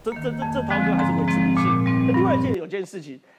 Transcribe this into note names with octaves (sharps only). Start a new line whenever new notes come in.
D#3 A#3
F2
D3 F3 G#3 C4
G#2 A#5
F3 G#3 C4
A#2
G3 C4
G2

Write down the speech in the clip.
这这这这涛哥还是维持理性。可另外一件有件事情